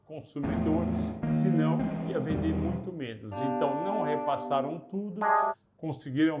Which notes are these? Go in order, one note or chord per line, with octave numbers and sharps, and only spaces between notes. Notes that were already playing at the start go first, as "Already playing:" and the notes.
E2 A2 F3
D#3 A#3
E3 F#3 G#3 C4
E2 B2 G3
B3 D4 G4 F5
G3 G#3 G4 E5 A5 D6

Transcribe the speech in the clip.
consumidor, senão ia vender muito menos. Então, não repassaram tudo, conseguiram